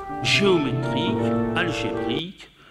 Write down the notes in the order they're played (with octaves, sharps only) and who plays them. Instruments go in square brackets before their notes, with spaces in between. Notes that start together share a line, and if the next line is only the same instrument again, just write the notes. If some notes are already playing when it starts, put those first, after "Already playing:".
Already playing: [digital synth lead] G4
[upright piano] D3
C3
C3
[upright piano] E3 [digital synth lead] A4
[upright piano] D3
[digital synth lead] A4
[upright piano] C3
[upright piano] A#2 [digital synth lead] A#4
[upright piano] A2
A2
[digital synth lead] A#4
[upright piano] A#2 [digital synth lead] A4
[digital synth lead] G4